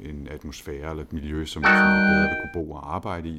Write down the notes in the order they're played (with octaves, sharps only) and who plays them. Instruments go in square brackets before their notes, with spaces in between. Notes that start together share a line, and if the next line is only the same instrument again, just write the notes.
[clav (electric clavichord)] D#3 F#4 A4 [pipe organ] G3 F#6 [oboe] G5